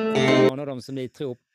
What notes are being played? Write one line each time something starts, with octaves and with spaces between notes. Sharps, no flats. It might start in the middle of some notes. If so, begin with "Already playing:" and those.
Already playing: A3
C3
C4 D#4